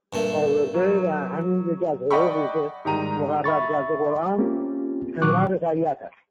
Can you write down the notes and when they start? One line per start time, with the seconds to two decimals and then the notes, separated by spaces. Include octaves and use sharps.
0.13 G2 A#2 A3
0.74 F#3
2.11 D5 D#5 F#5 G5 B5 C#6
2.85 G#2 D#3 G3 A#5 D#7
3.44 E5 B5 C#6 A6
4.38 A#3 C4 C#4 F4 G4
5.22 A#2 D#3 F#3 C#6 D6 F#6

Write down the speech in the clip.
آورده و همین یکی از حقوقی که مقرر کرده قرآن امران طبیعت است.